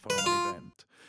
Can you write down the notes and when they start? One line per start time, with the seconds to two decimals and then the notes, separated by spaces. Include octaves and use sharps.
0.10 B4
0.18 F5
0.26 F4